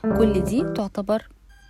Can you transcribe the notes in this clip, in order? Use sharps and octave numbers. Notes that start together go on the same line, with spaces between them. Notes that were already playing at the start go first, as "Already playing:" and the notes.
A3
C#2 C#3 G3
E3 G3